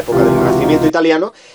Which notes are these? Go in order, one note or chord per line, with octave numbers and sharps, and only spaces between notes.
C#2 C3 E3 F4 G4
E4 F#4
D#4 F4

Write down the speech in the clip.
época del Renacimiento italiano